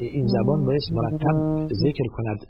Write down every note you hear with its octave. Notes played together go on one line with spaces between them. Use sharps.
G3
E3
D#3
D#3
D#3
E3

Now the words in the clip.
این زبان باید مرتب ذکر کند.